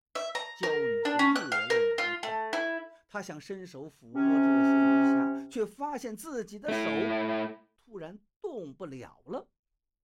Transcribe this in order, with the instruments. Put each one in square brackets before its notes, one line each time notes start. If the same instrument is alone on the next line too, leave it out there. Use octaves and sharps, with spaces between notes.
[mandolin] E5
A#5
A#4
D4
C#4
F#6
F5
A#4
F4
A3
E4
[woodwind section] C3 C#4
[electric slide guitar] A3 E4